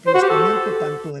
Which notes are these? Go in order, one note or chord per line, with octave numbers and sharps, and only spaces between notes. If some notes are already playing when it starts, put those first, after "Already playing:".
C5
F#4
G4
A4